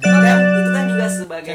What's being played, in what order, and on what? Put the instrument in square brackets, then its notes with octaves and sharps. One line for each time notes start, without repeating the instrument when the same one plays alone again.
[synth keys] F#3 D5 F#6 A6 E7